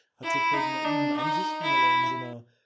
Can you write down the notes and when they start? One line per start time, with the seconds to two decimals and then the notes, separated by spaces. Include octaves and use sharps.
0.23 E4
0.53 D#4
0.84 D4
1.16 D#4
1.63 E4